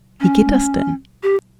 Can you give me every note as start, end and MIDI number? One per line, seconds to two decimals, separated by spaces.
0.20 0.94 61
1.23 1.35 67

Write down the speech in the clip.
Wie geht das denn?